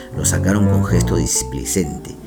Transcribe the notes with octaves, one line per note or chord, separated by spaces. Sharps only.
F#1
G2
A#1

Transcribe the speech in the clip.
los sacaron con gesto displicente,